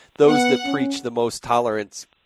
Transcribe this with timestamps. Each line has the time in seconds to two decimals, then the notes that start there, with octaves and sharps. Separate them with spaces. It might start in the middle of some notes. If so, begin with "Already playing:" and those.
0.27 B3 F#5
0.65 C#4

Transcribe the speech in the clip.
those that preach the most tolerance